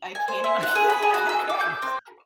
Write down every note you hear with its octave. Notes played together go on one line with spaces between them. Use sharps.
G#5
C5
E5
F#5
G#4
B5
G#4
F#4
E6
D6
G6
C4